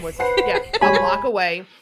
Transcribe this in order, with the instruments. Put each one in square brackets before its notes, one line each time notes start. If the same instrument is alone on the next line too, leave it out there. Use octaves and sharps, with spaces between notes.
[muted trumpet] B4 [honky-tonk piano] C5 F#5 C7
[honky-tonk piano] G3 G#3 [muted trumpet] C#5 [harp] G#5 B5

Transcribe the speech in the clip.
was yeah a block away.